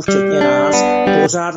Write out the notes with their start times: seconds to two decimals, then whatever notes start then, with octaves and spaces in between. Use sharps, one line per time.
0.08 G3
0.41 D4
0.73 B3
1.07 G3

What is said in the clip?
včetně nás, pořád